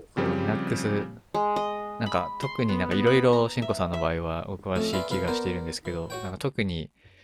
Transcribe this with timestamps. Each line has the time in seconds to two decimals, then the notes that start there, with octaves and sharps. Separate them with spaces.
0.17 C#3 F3 G3 C4 G4
1.34 G#3
1.56 D#5
2.06 B5
2.42 C6
2.69 B3
2.91 B3
3.07 B5
3.33 A#5
3.62 E5
3.94 E5
4.76 F2 A2 A3 C#4
4.93 F4 B4 D5 E5 F5 G#5
5.10 C3 F3 B4 F5
5.28 B3 A#4 C5 D5
5.85 E3
6.10 F#4 C#5 G5